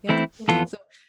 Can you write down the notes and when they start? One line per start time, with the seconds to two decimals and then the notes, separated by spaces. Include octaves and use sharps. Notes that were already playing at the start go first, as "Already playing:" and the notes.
0.09 E3 A3 C4 E4
0.48 F2 E3 B3 F4 A4